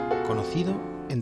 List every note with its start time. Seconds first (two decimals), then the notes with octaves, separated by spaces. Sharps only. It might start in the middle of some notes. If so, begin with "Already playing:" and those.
Already playing: C#2 B2 G#3 F4 G#4
0.11 F#4 A4
0.30 F2 F3 A3
0.67 F2 D3 F3 A3